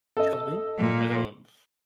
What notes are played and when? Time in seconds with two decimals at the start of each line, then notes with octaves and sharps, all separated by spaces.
0.17 A4 D#5
0.78 A#2